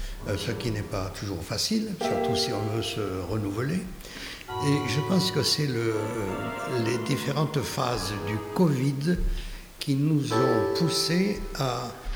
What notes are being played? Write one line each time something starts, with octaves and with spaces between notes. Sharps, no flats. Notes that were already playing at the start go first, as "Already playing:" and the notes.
E2 G2
A#3 G4 E5
F#2 A2 F#4 F#5 A5 B5 F6
B3 E4 C#5 D5 A5
A#4 C5 D5 E5 F5 A#5
D#3 G3 A3 F#4 B4 C6
A#4
C4 C#4 A4 B4 D5 G#5
D#4 E4 G#4
E4 G4 A4 C#5 A5